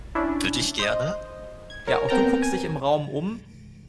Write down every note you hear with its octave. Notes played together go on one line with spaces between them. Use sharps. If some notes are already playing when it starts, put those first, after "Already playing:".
C#4 D4 E4
C5 D#5
G#6
A#4 C#5
B3 C4 A#4 G5 A5 A#5
G#5